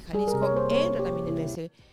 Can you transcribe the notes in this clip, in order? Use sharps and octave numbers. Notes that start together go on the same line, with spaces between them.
G3 G#4
A#4
C3
C#5
A#3 C5
A#3 C#5
C#4
G4
C3
C3 E4